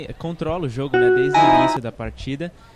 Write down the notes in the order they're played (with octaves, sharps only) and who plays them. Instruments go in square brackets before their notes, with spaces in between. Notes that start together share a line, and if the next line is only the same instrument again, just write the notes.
[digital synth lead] F#4
[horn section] F3 D#4 E4 [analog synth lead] G#5 [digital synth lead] A#5